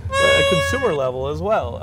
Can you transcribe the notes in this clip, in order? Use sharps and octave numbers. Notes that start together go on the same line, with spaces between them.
C#5